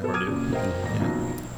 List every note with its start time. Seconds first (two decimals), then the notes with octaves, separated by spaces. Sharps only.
0.01 B3 A4
0.14 D6 D#6 F6 G#6 D#7
0.27 F#2 A#2 C#3
0.53 A#4 C5 D#5 G5
0.83 D#1 A#6
0.99 F#1 B1 C#3 F3